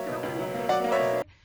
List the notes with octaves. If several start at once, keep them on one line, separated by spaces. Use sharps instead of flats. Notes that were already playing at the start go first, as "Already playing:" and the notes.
Already playing: F#3 A#3 C#5 E5
B2
C#2
F#3
A#3
F#3 D5 F#5
A#3
C#5 E5
B2